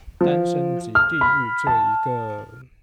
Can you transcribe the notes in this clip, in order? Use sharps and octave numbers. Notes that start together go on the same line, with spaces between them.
F3
F6
B5
A5